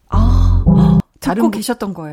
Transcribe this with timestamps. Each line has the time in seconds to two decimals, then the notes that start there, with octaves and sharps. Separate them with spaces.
0.13 F1
0.66 B1 C#3 E3 G3